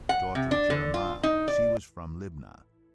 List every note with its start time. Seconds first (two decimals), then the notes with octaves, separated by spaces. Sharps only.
0.09 F#5
0.35 C3
0.51 D4
0.70 D3
0.94 F4
1.23 D#4
1.48 D5